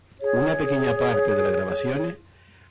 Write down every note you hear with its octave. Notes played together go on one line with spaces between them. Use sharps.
G#4 C#5